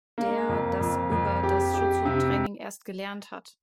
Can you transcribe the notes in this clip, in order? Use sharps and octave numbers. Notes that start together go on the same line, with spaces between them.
A#3
F2
F2
F2
G4
G4
C3